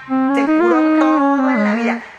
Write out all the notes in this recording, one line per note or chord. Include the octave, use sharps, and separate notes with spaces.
C4
C#4
D#4
F4
D#4
C#4
C4
G#3
A#3